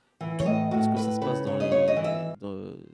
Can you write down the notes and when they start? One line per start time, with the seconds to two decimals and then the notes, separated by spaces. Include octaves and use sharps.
0.21 E3
0.40 C#5
0.45 A2 D#5
0.71 A2 F#4
0.95 A2 B4
1.21 C#3 B4
1.47 C#3 C#5
1.60 D#5
1.71 C#3 C#5
1.88 D#5
1.96 E3
2.04 E5